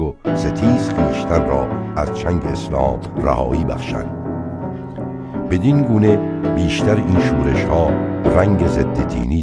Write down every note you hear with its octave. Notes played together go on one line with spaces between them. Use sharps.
A1 G2 E3 B3 E4
A1 G2 E3 B3 E4
A1 A2 G3 C4 E4
A1 A2 G3 C4 E4
A2 F#3 A3
A2 F#3 A3
G1 F#2 E3
G1 F#2 E3
E1 E2 C3 E3
E1 E2 C3 E3
F#1 E2 C3 E3
F#1 E2 C3 E3
C2 C3 F#3
C2 C3 F#3
E2 C3 G3 D4
E2 C3 G3 D4
G2 E3 A3 E4
G2 E3 A3 E4
C2 B2 A3 C4 E4
C2 B2 A3 C4 E4
G1 G2 F#3 B3 E4
G1 G2 F#3 B3 E4
E1 E2 D3 G3 B3
E1 E2 D3 G3 B3
F#1 F#2 E3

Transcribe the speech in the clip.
و ستیز خیشتن را از چنگ اسلام رهایی بخشند. بدین گونه بیشتر این شورش ها رنگ ضد دینی